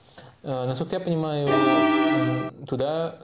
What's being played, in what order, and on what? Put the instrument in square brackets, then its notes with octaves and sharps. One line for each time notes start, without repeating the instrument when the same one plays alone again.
[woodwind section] E3 D4 D#4 [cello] G4 E5